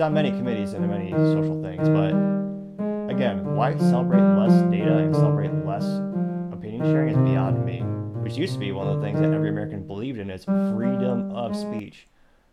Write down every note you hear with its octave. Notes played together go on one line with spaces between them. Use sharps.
G3
G3
F3
D#3
D#3
G3
G#3
G3
D3
F3
G3
F3
D#3
D3
D#3
G3
F3
D#3
C3
A#2
G#2
A#2
C3
D3
D#3
G3
G3
G#3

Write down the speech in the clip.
on many committees and many social things. But again, why celebrate less data and celebrate less opinion sharing is beyond me. Which used to be one of the things that every American believed in is freedom of speech.